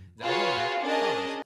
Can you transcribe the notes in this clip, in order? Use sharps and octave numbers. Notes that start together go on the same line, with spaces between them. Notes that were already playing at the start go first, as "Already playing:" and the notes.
F4 F#4 G#4 B4 C#5 F5
C#4 D4 G#4 A#4 D#5 A5